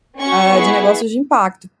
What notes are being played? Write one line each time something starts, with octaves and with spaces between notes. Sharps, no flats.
C#4 F#4 C#6
B3 E4 G#4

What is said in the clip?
uh, de negócios de impacto.